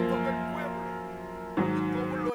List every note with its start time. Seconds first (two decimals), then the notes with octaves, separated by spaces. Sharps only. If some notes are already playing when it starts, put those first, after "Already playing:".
Already playing: F#2 F3 A#3 F4
1.57 G#2 D#3 F#3